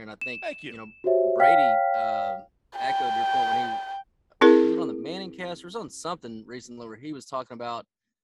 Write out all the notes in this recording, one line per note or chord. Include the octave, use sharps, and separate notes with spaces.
E7
F#4 G4 C5 C#5 E5
C#5 F5 G5 F6 B6
G5
C4 E4 G#4 A#4